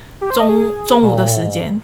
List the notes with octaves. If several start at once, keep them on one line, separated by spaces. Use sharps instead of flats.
G4
C5
D#5
G#4